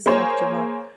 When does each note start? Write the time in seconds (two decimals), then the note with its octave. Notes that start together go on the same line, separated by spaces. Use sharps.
0.06 A#3 G#4 C5 C#5 G#5